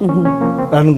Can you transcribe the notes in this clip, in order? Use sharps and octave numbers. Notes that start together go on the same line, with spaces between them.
F3 A#3 C#4
C3 C#4
F3 A#3
C#3 C4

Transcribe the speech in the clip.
음흠. 라는